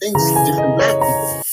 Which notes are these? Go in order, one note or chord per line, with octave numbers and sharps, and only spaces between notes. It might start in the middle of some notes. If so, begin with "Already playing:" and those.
C#3 E3 A#5
G#5
D#5
C#5
A#5